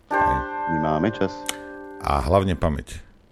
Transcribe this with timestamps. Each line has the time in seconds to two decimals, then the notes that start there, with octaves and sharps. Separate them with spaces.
0.11 D4 G4 C5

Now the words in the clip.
Aj. My máme čas. A hlavne pamäť.